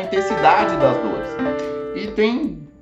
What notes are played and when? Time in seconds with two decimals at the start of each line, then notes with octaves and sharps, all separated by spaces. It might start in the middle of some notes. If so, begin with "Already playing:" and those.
0.04 E5
0.16 G4 D5
0.30 A4
0.37 G4
0.59 E4
0.80 D4 C5
0.97 A#4
1.14 C5
1.29 A#4
1.39 C4
1.45 D4 A4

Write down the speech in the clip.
intensidade das dores. E tem